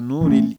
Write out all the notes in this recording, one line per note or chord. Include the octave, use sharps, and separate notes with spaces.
E3 A3 C#4